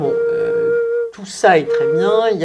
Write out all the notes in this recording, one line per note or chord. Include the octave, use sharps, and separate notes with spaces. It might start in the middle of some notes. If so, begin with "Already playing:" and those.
A#4
A#4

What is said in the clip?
bon, euh, tout ça est très bien, il y